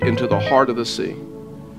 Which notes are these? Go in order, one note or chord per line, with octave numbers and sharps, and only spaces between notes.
G#2 E3 B4
C5
G#2 E3 C5
D#5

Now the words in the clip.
into the heart of the sea.